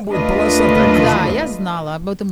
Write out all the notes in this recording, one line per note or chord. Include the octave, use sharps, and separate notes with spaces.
D#2 A3 D4 F4 B4 D#5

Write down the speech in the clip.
будет полосатая кожура. Да, я знала, об этом